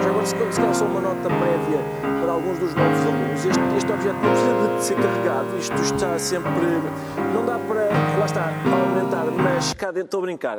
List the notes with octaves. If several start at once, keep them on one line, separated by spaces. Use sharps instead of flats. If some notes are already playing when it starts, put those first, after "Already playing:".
Already playing: A#1 G#2 G3 C4 D#4
C#2 C3 F3 A#3 F4
D#2 C#3 G#3 D#4 A#4
C#2 C#3 G#3
G#2 D#3 A#3 C#4 G#4
G1 F2 C3 F3
A#2 G#3 C4 F4 A#4
A#2 G3 A#3
C#2 C#3 G#3
G#1 G2 D#3 G3 C#4
G#2 G3 C#4 F4
A#1 G#2 D#3
C3 G3 A#3
C#2 C3 D#3